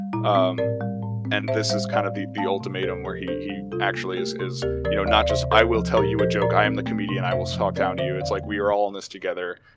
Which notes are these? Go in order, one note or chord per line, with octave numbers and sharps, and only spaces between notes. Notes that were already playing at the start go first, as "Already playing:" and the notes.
Already playing: G3
A#2 E4
C4
A2 A#4 D5
G3
A2
C4
A2 C5 E5
G3 C5 E5
A2 D5 F5
C4
A3 F5 A5
C3
D2 A4 C5
F3 G4 A#4
D4 A4 C5
G3
C3 F4 A4
A#3
A3 G4 A#4
C3
D2 G4 A#4
E3 A#4 D5
D2 D5 F5
D5
C3 C5 E5
D2 A4 C5
F3
A#2 G4 A#4
F3 A4 C5
A#2 A#4 D5
C4
A3
C3
F2 C5 E5
F3
C4 A#4 D5
D3 C5 E5
E2 D5 F5
A3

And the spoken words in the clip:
Um and this is kind of the, the ultimatum where he he actually is is you know not just i will tell you a joke i am the comedian i will talk down to you. It's like we are all in this together.